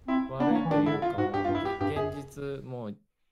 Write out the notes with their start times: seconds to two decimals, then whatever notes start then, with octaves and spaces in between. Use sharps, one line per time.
0.08 C4 E4
0.40 B3 D4
0.50 A#3
0.55 C#4
0.65 E3
0.70 D#3 D4
0.86 D3 E4
1.02 F4
1.18 G#2 F#4
1.34 G2 G4
1.45 F4
1.49 G2
1.55 E4
1.65 G4
1.81 G2 G4
1.96 F#2 G#4